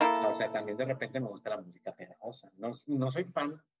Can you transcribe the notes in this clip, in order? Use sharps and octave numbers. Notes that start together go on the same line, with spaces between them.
A#3 E4 A4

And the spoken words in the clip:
o sea, también de repente me gusta la música pegajosa. No, no soy fan.